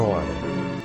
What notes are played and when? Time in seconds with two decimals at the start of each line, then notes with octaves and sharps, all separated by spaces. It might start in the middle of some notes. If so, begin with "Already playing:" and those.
Already playing: F#2 C#3 F3
0.14 C#5
0.42 F#2 C#3 F3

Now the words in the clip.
hora.